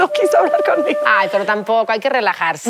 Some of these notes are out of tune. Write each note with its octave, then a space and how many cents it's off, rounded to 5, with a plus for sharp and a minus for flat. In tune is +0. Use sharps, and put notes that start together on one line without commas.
D5 +15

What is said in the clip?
No quiso hablar conmigo. Ay, pero tampoco, hay que relajarse.